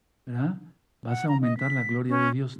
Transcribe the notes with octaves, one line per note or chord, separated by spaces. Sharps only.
F#5
A#5
D#5
B6
C#4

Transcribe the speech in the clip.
¿verdad? Vas a aumentar la gloria de Dios.